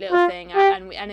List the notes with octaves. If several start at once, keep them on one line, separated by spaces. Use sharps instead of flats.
F4
G4